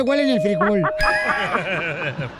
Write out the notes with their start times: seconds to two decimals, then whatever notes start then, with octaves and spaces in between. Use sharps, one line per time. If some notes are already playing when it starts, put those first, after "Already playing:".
0.07 D#5
1.01 G#5 G#6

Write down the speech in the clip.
dijo. huele ni el frijol.